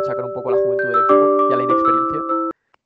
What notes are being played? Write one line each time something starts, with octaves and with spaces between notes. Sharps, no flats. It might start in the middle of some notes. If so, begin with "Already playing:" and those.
Already playing: G4 D5 E6
G4 D5
G6
E6
D4 G4 D5 D6
D6
E4 C5 D6
E6
E4 C5 E6